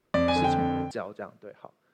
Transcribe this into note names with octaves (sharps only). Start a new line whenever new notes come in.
F2 D5
G#5
D3
G5
F2